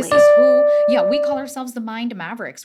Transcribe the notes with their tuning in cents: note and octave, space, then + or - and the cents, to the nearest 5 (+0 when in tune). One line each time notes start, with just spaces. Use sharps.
D5 +5